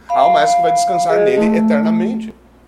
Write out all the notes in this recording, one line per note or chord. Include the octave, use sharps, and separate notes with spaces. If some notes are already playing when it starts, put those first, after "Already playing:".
F5 B5
G#4 D#5
A3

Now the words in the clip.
A alma é essa que vai descansar nele eternamente.